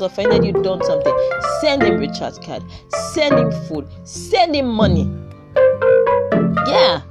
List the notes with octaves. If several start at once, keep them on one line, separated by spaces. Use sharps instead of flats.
B4
E2 C#3 F3 A#3 G#4 A#4
G4
B4 C#5
C5 D5
F5
D5 E5
A2 F3 A3 D#5 F5
D5 E5
C#3 E3 G3 C#5 D#5
F2 D3 G3
C5 D5
A#4 C5
B4 C#5
C#3 F3 A3 D5 E5
D#5 F5
C5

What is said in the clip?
offended you, done something. Send him a recharge card, send him food, send him money. Yeah,